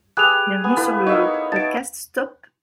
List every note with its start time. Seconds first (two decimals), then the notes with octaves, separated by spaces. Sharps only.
0.17 G4 G#4 B4 F#6 F7
0.64 B3 G#5
0.77 E4 A4 B4 F5
1.07 D#4 A#4 C#5 E5
1.52 D#4 A5 A6 D7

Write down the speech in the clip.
Bienvenue sur le podcast Stop